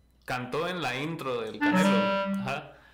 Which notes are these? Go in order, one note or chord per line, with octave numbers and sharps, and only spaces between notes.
D4
F#3
G3